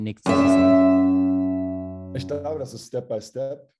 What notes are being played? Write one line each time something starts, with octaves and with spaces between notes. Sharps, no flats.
F#2 E5